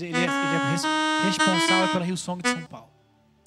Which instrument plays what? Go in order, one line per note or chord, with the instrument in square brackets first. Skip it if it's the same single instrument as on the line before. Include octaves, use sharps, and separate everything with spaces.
[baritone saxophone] B3
C#4
D#4
D#4
E4
E4
D#4
B3